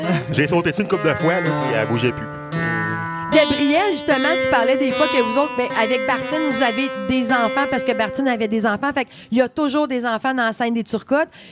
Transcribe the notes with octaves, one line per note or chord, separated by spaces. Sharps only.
G#3
F3
G#3
F3
D3
C3
D3
E3
D4
C4
B3
C4
C4
B3
C4
C4
C4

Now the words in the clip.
J'ai sauté dessus une couple de fois, là, puis elle bougeait plus. Hmm. Gabriel, justement, tu parlais des fois que vous autres, ben, avec Bartine, vous avez des enfants parce que Bartine avait des enfants. Fait qu'il y a toujours des enfants dans la scène des Turcottes.